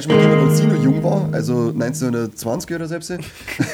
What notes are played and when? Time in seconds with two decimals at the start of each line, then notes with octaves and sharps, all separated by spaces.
0.10 D#3 G#3 A#3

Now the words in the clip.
schon mal gegeben, als sie noch jung war, also 1920 oder selbst.